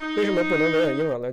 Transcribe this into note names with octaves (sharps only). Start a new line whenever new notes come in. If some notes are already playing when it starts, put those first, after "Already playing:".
D#4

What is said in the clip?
为什么不能违反因果论？